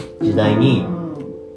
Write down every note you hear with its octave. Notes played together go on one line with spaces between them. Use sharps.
E3
C#3
F#2
A2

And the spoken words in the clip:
時代うにん